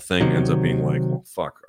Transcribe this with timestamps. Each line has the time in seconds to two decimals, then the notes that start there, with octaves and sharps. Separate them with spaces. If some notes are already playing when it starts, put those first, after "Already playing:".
0.21 C3 D#3 F#3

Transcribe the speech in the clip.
thing ends up being like, well, fuck,